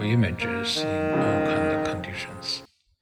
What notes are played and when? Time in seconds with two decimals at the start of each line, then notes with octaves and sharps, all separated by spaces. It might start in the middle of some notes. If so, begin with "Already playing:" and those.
Already playing: G#2 F3 C4 C5
0.40 A#3
0.76 D#3
1.12 F1 F2 C#3 F3 G#3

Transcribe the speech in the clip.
images in all kind of conditions.